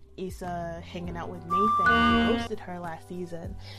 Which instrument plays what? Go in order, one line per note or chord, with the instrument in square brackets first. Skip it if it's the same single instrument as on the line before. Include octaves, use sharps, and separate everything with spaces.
[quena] D6
[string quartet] D#2 A#3 [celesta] F#6